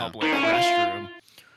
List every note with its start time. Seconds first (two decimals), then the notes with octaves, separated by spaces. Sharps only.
0.23 D#3
0.33 C#4
0.44 E4
0.54 F4